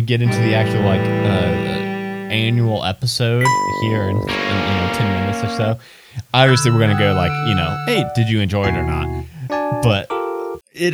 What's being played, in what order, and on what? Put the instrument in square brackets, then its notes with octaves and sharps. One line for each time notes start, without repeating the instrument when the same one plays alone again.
[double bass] A2 E3 [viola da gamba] G3
[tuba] G1 [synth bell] B5 B6
[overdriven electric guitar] A#3 C#4
[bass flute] D3 [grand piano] B5 F#6 G#6 [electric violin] E6
[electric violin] F#5 E6 [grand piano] G5 D#6 G#6
[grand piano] D7
D5 F#5
[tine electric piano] D#2 B2 E4 F#4 G#5 C7
D4 F#4 D5 G#5 A5
F4 G4 A4 A#4 D6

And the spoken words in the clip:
get into the actual like uh, uh annual episode here in you know ten minutes or so, obviously we're gonna go like you know, hey, did you enjoy it or not? But it